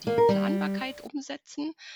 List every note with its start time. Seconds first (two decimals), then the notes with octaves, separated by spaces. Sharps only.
0.07 A#3
0.18 A#4
0.29 G3